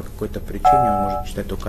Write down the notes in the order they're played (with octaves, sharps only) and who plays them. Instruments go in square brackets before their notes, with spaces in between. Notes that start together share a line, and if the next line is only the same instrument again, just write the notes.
[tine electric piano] D5 G#5 E6 [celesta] F#5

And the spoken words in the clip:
какой-то причине, он может читать только